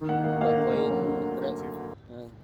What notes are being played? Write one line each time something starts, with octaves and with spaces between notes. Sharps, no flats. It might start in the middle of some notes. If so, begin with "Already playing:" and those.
Already playing: D#3
A#3 F#5
A#3 F5
A#3 F5
D3
D2
F#3
D3